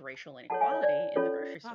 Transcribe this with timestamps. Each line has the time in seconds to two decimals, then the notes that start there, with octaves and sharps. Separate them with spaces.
0.50 F4 A4 C#5 F#5 A5
0.61 F5 G#5
0.71 C#5
0.83 D5
1.16 C#4 F4 A4 C#5